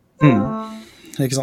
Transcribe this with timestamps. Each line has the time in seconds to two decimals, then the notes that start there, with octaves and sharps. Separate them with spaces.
0.21 C5
0.28 F4
0.35 C4
0.43 A3